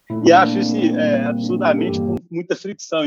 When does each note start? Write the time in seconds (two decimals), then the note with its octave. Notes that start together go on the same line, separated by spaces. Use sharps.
0.10 A#2 A3 E4
0.22 D4
0.32 D4
0.43 A#3
0.55 C4
0.77 C4
0.99 A#2 G3 A#3
1.44 D4
1.67 G4
1.78 A4
1.89 G2 E3 G3 A#3 G4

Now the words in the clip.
e acho isso é, absurdamente com muita fricção.